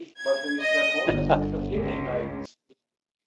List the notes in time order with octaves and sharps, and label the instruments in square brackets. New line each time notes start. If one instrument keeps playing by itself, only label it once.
[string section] G#6
D#5
G1
C#2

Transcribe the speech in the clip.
but the, the moment of healing, like,